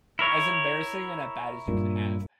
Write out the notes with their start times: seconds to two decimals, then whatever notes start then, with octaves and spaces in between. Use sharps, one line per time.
0.19 E4 A#4 C#5
1.68 G2 A#2